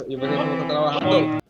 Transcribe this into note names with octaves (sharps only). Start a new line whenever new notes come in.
E3 C4
A#2 D#3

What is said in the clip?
Yo pensé que Fefo está trabajando.